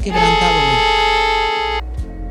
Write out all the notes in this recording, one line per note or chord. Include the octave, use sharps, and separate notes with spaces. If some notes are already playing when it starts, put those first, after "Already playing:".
G#4 A4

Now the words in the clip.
quebrantado hoy.